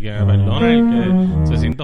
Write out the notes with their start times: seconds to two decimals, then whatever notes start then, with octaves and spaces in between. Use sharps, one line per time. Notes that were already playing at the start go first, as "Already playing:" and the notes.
0.16 G2
0.56 A#3
1.03 F#3
1.32 D#2